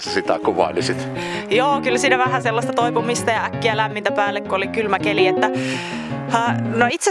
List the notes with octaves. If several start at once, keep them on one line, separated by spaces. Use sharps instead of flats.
G#4
D#4
F#2
F#2
C3
C#4
F3
G#3
D#3
D#2
F#4
F#4
C#3
C#3
C4
D#3
F#3
G#2
F#2
C#3
C#3
G#3
C#4
G#3
F2
F2
F2
D#3
F#4
C4
C3
F3
D#2
C#3
C4
A#2
G#3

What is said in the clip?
sä sitä kuvailisit? Joo, kyllä siinä vähän sellaista toipumista ja äkkiä lämmintä päälle, kun oli kylmä keli, että No itse